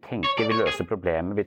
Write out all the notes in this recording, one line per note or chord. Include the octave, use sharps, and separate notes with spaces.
C#5
D5
C#5
G#4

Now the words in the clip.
tenker, vi løser problemer, vi